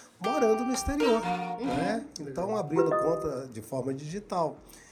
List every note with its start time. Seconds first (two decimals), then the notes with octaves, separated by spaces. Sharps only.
0.24 G4
1.00 D4 D#4 A4 A#4
1.23 F3 A#3 F#4
1.64 F2 C#3
2.52 F#5
2.76 F4 G4 B4
2.91 D#5 D#6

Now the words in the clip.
morando no exterior, né? Então, abrindo conta de forma digital.